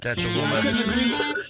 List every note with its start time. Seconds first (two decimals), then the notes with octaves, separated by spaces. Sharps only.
0.18 F3
0.36 D3
0.55 A3
0.74 A3
0.93 A#3
1.12 D4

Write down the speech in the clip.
that's a whole yeah, other story. agree.